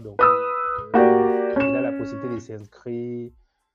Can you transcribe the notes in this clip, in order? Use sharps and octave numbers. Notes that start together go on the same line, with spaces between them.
B4 D#6 E6
A#3 F#4 G4 D5
C#4 E7